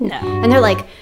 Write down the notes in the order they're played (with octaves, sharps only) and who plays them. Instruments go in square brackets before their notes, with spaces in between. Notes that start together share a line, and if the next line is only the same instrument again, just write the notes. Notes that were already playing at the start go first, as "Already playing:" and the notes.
[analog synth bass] G2 [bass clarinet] F#4